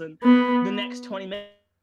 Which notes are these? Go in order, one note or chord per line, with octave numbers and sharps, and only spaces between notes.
B3